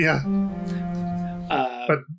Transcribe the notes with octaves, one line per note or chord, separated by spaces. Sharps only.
G3
F3